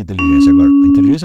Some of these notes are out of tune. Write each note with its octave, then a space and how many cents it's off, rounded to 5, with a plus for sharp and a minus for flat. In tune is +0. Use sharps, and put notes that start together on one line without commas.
C#4 +25